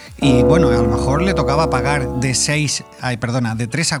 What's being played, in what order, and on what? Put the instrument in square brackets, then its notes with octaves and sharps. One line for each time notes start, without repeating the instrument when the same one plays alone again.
[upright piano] C#2 B3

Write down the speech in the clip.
y bueno, a lo mejor le tocaba pagar de seis, ay, perdona, de tres a